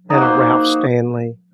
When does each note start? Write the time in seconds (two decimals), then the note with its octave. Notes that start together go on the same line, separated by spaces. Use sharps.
0.10 D#4
0.14 F#4
0.18 A#3
0.22 C5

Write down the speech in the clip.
and a Ralph Stanley